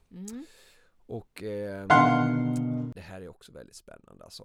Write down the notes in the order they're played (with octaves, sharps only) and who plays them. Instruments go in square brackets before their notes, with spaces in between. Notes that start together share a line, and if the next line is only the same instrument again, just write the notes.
[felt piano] B2 D3 D#3 [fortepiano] F5 F#5 C6